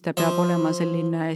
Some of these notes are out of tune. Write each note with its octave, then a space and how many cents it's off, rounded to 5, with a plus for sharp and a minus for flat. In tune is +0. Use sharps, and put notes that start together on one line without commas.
F3 +0 E5 +0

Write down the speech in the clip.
ta peab olema selline